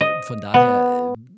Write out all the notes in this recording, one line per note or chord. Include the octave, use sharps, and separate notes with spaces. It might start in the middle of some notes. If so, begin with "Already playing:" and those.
D#5
B3